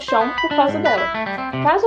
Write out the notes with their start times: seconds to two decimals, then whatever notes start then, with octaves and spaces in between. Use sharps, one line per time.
0.08 C5
0.21 B3
0.38 B5
0.51 D4
0.68 G#2
0.85 B4
0.98 E4
1.14 A3
1.26 G3
1.38 C4
1.53 C3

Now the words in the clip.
chão por causa dela. Caso